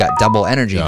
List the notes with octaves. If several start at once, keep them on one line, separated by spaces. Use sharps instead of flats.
F#5
D#6
A#5
B5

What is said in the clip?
got double energy Yeah.